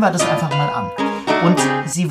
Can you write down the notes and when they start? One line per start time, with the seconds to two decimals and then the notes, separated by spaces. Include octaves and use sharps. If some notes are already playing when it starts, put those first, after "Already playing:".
0.19 A2 F4 D5 D#5
0.51 B4 F5
0.98 G#3 C#4 A#4
1.27 A3 D4 D#4 F#4
1.57 C#3 C4 G4 G#4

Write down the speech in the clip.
wir das einfach mal an. Und sie